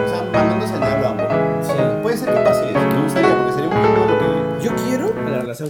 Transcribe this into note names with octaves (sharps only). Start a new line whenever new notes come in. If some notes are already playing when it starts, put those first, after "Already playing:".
Already playing: A2 G#3 B4
A2 F#3 A3 D#5
A2 G#3 E5
D#5
C#3 E3 G#3 E5
C#5
D#3 G#3 D#5
B2 G#3 D#5
E5
D#5
C#3 F#3 A3 C#5
E4
B2 G#3 F#4
A2 G#3 G#4
A4
A4
B4
C#3 E3 A3
B2 F#3 A3
B2 A3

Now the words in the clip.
o sea, mandándose al diablo a ambos, ¿no? Sí. Puede ser que pase eso. Me gustaría, porque sería un guiño a lo que... Yo quiero A la relación